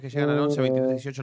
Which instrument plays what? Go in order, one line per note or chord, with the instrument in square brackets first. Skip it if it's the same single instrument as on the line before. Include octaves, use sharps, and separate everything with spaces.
[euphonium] D3
C3